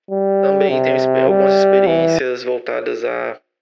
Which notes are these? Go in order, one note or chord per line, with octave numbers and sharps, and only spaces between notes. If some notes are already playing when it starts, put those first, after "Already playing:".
G3
C3
G3
E3